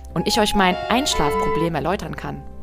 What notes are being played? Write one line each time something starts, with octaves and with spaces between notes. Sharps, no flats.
G#5
F#4 D#5 F5
A4 A5 B5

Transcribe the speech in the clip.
und ich euch mein Einschlafproblem erläutern kann.